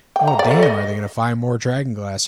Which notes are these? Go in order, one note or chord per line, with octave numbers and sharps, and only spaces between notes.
G5
A#5
D5
A4
D#5